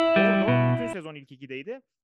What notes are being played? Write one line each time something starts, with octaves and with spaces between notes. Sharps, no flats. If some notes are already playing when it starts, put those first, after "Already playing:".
Already playing: E4
G3
B2